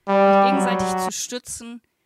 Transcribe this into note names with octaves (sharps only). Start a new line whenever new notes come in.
G3
F#3